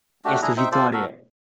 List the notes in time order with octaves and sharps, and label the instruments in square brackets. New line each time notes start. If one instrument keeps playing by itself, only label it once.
[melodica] A3 D4 F#4 G4
D4 E4 G#4 A#5
D#4 C5 E5 G5
F4 A4 C5 D5
F#4 A4 A#4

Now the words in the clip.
esta vitória